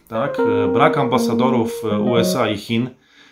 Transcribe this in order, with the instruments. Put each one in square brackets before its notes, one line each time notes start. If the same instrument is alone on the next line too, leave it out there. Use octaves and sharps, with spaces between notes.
[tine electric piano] C#5
C5
[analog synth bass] C4 [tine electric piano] A#4
[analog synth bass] A#3
[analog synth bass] G#3 [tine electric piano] C5
[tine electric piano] D#5
[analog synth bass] F#3 [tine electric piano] C#5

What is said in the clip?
Tak? Brak ambasadorów USA i Chin,